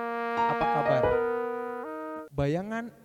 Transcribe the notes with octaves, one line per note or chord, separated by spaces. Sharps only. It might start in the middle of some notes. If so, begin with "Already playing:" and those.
Already playing: A#3
A#5
G#5
D#5
B4
B3 A#4
D#4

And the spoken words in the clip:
apa kabar? Bayangan